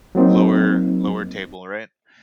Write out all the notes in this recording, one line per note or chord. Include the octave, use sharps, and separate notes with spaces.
F#3 A#3 C4 D#4